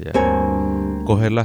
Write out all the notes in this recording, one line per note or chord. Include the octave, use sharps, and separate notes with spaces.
D2 G2 A#3 C4 C#5 G#5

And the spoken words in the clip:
ya, cogerla